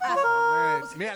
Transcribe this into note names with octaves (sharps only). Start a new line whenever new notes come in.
F#5
F4
C#5
A#4